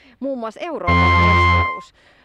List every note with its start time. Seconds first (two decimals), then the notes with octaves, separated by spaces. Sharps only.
0.88 F2 C6